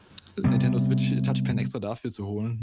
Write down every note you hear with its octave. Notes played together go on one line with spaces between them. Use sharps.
C3 G3 B3